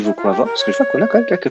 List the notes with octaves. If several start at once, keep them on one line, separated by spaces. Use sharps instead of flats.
E4
F4
A4
G4
A#4
C#5